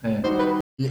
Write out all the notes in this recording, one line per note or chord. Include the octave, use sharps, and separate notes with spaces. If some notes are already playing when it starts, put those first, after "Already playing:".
D#3 G3 D#4 F#4 C5
B4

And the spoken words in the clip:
Eh,